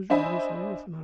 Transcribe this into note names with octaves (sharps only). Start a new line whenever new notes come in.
D4 C5 D#5 E5 G#5 B5